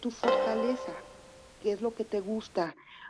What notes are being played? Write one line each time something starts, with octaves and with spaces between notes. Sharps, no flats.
G3 C5